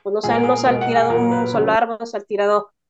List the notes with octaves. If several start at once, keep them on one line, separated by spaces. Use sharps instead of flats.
A#2 G#3 G#4
A#4
G#4
B2 G#3 A#4
F#5
G#4
A#2 F#3 A#4
B4
C#3 F#3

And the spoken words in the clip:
Pues no, se, no se ha tirado un solo árbol, se han tirado